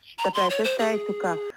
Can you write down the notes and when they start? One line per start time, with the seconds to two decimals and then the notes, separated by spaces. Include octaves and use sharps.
0.19 A#5
0.34 C6
0.50 C#5
0.64 C5
0.79 G#4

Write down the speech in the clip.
Tāpēc es teiktu, ka